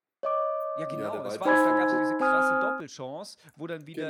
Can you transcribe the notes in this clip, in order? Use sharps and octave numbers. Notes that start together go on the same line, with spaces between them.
C#5 D#5 D6
D#4 C5 G#5 B5 E6 G#6
C4 C5 G#5 D#6 F6